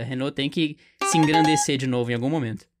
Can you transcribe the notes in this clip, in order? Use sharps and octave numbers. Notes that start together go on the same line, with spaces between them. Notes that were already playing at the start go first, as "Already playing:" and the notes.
G4
G#5
A#5
G#4
G#5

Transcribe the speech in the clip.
A Renault tem que se engrandecer de novo em algum momento.